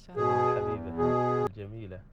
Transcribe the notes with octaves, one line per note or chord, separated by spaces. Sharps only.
B2 G#4
E2
B2 G#4